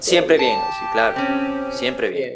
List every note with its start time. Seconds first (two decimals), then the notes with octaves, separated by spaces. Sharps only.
0.39 G4 A5
1.16 C4 C#4